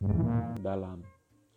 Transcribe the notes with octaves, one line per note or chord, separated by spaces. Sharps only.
G2
G#2
E2
E3
A#2